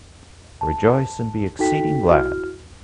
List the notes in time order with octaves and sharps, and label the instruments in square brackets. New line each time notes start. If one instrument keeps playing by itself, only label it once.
[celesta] A5
D#4 F#4 A4 G5 B6
E4 F#4 F6